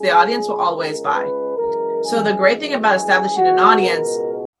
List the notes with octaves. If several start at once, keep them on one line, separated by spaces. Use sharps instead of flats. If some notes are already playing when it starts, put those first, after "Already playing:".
Already playing: C#2 C#3 G#3 G#4
A#4
B4
F#2 E3 G#3 A#4
G#4
G#4
C#2 B2 G#3 F#4
A#4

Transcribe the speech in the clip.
the audience will always buy. So the great thing about establishing an audience